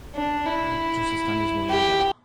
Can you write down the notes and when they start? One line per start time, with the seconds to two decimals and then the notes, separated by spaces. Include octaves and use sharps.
0.16 D4
0.46 E4
1.69 G4